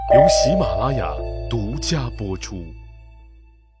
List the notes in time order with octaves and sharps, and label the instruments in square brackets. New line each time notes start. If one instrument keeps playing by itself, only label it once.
[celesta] D5 D#5 G5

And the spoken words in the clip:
由喜马拉雅独家播出。